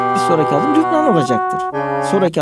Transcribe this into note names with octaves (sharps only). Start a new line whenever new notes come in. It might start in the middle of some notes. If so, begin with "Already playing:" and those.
Already playing: B2 G4
G4
F#4
F#4
C#3 D4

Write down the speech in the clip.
bir sonraki adım Lübnan olacaktır. Sonraki